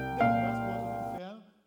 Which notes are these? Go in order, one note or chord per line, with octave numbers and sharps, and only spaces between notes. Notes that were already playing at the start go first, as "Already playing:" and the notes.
Already playing: C2 G5
A#2 F5